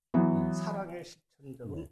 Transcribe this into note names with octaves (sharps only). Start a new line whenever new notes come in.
E3 F#3 B3